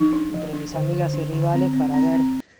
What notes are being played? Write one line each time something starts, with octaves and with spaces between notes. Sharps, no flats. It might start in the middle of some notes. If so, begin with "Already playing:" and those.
Already playing: F3 D#4
D4
F3
D4
D3
D3
D4
D3
C4
C4
C4
C4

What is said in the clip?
entre mis amigas y rivales para ver